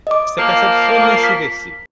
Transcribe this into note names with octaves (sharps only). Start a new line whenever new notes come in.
D#5 D6
F3 A#3
B6